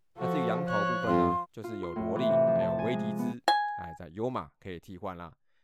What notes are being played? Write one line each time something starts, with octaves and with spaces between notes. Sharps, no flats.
F3 F#4 A4
C#5 F#6
F2 F4 C6
F4
C6
A2
E3
C3
F3
A5
G#5
G#3
B3
G#5